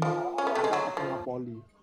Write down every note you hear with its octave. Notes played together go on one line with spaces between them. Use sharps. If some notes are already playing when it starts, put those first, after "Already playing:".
F3
C#4
B3
A3
G#3
F#3
F3